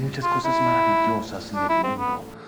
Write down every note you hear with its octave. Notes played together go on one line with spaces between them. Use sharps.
F4
E4
D4
E4
C4
B3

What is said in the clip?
muchas cosas maravillosas en el mundo.